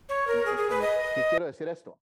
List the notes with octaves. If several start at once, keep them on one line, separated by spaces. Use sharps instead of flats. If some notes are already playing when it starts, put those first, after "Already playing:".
C#5
A#4
G#4
G#4
B4
D#5